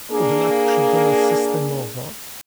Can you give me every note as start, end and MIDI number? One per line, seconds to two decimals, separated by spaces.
0.11 1.95 58
0.11 1.95 62
0.11 1.95 68